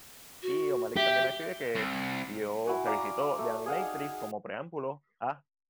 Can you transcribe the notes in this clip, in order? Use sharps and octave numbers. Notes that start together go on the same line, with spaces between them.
F#4
G4 E5
C2
E4 F#4 G#5
D5 F5 A#5
E5
A3
G#4 F5 F#5
D#4